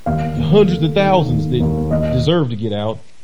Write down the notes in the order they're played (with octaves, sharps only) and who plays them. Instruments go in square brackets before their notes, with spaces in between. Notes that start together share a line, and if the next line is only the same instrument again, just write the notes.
[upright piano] D#2 F5
D#2
A3
D#3
D#2
D#2
D#2 D#5